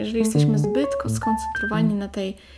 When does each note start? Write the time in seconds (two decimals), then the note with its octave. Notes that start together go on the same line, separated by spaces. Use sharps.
0.20 A3
0.35 D3
0.64 G#4
0.84 C#5
1.06 A2
1.23 A5
1.55 G6
1.74 E3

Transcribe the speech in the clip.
Jeżeli jesteśmy zbyt skoncentrowani na tej